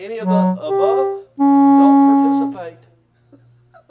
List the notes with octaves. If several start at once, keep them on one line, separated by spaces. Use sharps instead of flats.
F#3
G4
C#4